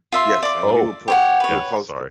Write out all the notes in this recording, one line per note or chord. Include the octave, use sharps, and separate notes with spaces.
F4 E5 C6
D5 D6
G4 C#5 F#5
B4 C#5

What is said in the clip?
Yes, and Oh, we will po- we'll yes, post sorry.